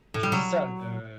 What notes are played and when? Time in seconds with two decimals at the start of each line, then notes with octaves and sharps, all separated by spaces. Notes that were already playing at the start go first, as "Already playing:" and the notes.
0.14 A2
0.23 G3
0.32 F#3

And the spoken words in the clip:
tu dis ça,